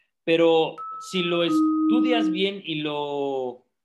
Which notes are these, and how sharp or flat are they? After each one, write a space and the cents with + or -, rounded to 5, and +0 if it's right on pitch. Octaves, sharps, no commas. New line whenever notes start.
E6 -20
D#4 +10